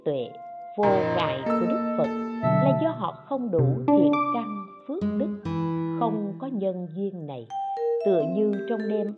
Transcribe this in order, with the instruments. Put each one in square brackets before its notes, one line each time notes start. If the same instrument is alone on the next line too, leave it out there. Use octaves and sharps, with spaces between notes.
[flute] F5
[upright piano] F#2 A#2 D#3 [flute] D#5
[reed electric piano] A#3 [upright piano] A4 E6
[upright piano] A4
[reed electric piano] B2 D3 F#3 [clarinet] E5 [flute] A5
[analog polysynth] C3
D4
D6
[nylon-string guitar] G#3
E3
[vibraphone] G5
A#4
E5
C4
G4
A4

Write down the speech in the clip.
tuệ, vô ngại của đức phật là do họ không đủ thiện căn phước đức. Không có nhân duyên này, tựa như trong đêm